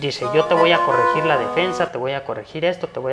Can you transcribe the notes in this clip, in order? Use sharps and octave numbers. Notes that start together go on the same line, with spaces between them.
G#3 D#6
D6
F4
B5
F4
D5
F4 B4
G#3
B3
F#4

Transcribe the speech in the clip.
Dice, yo te voy a corregir la defensa, te voy a corregir esto, te voy